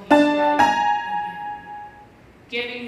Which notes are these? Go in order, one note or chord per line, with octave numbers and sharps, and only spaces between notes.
D4 A5
G#5 A#5